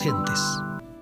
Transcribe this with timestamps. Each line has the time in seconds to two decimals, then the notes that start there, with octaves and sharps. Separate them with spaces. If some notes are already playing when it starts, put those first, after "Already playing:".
Already playing: D3 G3 B3 G5 B5
0.08 C6 E6
0.24 D6 F#6